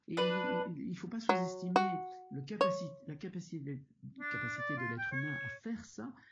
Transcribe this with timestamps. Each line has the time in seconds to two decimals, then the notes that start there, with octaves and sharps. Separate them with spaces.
0.17 D4 B4
1.29 F#3
1.76 F#4
2.61 C#5
4.20 D4
4.58 D5
4.77 F4
4.98 G5
5.12 C#5